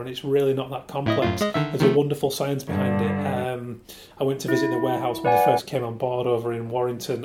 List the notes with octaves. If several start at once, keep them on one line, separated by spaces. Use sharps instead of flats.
A2 E4 D#5
F#2 A2 F4
G#3 D#5
D3 D#3 E5
D#3 F3 A3
G2 D3
E4
B4 D5 F#5 G#5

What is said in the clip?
And it's really not that complex. There's a wonderful science behind it. Um, I went to visit the warehouse when they first came on board over in Warrington,